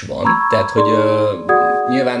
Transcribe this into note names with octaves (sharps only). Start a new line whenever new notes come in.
A#5 B5 C#6 E6 G#6
D#4 G#4 D5 C6
F#4 G#4 D5 F#5 D#6 G#6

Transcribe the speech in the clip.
van? Tehát, hogy uh, nyilván